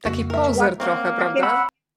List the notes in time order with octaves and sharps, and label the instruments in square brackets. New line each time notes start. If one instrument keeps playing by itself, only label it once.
[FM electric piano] F2 C#3 A#3 [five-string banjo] F#4
[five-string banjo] A#4 E5
[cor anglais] A#3 [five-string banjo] C4 C#4 [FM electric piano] E5 F#5
[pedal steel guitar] F#5 B5 E6 [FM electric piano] A#5 C#6